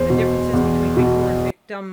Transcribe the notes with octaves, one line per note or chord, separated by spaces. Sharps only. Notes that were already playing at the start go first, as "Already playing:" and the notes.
Already playing: E2 C5
B2
E2
B2